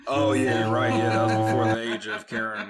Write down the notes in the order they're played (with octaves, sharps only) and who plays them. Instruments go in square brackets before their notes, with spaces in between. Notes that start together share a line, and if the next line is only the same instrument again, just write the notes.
[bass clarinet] G#2
A2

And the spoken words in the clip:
Oh yeah, So- you're right. Yeah, that was before the age of Karen.